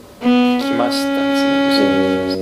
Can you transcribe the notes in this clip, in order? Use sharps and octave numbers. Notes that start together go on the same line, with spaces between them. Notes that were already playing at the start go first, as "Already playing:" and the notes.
B3
C#4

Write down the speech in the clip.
来ましたですね受診に来ました。